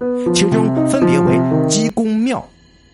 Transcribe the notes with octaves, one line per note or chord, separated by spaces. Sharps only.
B3
F3
C3
D#4
F3
C3
D#3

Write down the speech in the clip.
其中分别为鸡公庙、